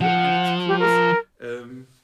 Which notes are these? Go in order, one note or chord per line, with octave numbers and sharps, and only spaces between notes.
F3 F#5
G4
A#4